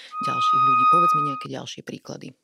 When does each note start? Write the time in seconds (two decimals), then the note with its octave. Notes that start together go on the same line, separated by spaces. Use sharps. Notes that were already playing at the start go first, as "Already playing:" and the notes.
0.13 D#6